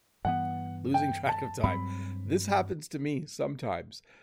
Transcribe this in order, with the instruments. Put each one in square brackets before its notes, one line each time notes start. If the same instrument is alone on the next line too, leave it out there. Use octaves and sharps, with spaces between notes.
[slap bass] G2 E3 B3 [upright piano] F#5
[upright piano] G5
A5
[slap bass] G2 F#3 C4 [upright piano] B5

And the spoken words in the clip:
Losing track of time. This happens to me sometimes,